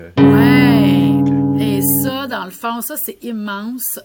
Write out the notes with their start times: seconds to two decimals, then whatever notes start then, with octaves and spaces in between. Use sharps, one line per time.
0.17 G2 C#3